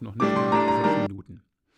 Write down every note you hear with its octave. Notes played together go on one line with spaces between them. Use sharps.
A2 G3 D4 D6
C6
A2 G3 D4 A#5
A#5
D#3 G3 D4 A#5